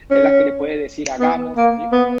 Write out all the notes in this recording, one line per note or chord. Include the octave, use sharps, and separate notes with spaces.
C#4
B3
A#3
B3